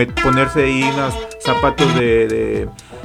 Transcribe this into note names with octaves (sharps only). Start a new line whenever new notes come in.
E4
A3
A#4
D#3